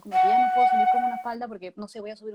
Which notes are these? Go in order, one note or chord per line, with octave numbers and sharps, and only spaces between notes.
F#5